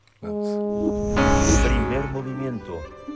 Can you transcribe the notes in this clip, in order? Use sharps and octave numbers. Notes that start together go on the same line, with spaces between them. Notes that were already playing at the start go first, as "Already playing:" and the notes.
G#3
G#2 C#4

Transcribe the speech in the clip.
Vamos. Primer movimiento